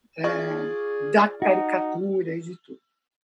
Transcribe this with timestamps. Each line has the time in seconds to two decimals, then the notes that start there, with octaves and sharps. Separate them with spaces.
0.24 F4 G#4 D5 C#6
1.42 D#4 F#4